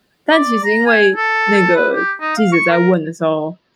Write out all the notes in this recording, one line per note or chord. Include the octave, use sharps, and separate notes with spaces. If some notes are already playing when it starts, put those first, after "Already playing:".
D5
A#5
G#5
A4
B4
G4
D#4
F5
C#6
A#4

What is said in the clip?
但其实因为那个记者在问的时候，